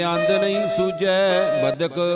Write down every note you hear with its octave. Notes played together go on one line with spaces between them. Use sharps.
D#5
E5
D#5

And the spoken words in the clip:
ਅੰਦ ਨਹੀਂ ਸੂਜੈ ਬਦਕ